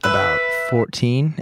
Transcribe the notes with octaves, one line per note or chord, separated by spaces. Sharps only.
B4 E5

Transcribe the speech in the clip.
about 14,